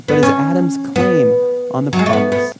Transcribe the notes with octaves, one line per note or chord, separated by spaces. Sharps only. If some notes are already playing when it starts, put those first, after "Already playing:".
B3
C#4
B3
F#3
G#3
A3
B3
B3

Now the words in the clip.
but as Adam's claim on the promise